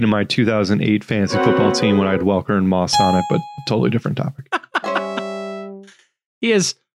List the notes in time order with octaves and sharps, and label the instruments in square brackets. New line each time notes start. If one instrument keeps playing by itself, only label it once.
[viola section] A#3 C4 F#4 B4 C#5 F#5
G#4 B4
[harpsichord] G#5
[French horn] G3 [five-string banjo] C#4 C5 G#5 [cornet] E5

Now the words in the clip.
to my 2008 fantasy football team when I had Welker and Moss on it, but totally different topic. He has